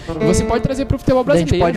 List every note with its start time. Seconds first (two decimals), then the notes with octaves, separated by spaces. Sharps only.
0.08 E3
0.14 D#3
0.20 A3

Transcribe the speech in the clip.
E você pode trazer pro futebol Daí a gente brasileiro.